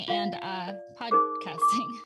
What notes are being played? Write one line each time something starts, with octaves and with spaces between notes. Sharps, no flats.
F4 F5 F#5
D5
D#4 G#4 A#4 C5 D6
C#6 D6